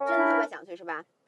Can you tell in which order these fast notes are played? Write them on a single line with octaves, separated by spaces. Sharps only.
C#4 A#4 E5 D4 E4